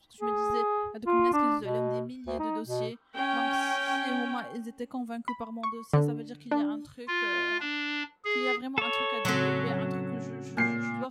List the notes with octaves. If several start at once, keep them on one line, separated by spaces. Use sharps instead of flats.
G#4
F4
D4
B2
D2
D#4
B2
C#4 G5
B5
C#6
D3
D4
F4
D4
G#4
A4 C#5
A2 C#3 F#3 C4 C#4
A#2 G6 G#6 C7